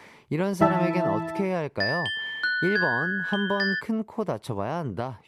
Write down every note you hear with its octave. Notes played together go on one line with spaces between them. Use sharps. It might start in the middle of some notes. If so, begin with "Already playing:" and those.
E3 E4 E5 A5 E6
A6
G7
F#6
G#6
G7
A6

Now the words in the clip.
이런 사람에겐 어떻게 해야 할까요? 1번, 한 번 큰 코 다쳐봐야 한다.